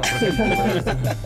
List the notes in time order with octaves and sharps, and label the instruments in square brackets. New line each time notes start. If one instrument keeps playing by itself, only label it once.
[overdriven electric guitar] G5